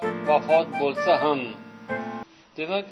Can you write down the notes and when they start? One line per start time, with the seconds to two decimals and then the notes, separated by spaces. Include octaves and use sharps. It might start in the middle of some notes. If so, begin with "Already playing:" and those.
0.02 A2 F3 A#3 D4 A4
0.25 D5
0.49 G5
0.73 G5
0.95 D5
1.88 A#2 A3 C4 C5